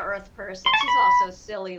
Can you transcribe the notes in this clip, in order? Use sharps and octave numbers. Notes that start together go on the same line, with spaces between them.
C6
A5
C#6
B5